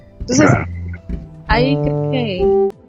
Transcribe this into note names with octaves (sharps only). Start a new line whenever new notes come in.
G2
F2
D3 D#3
D3 D#3
G#2
G#3 D#4 G4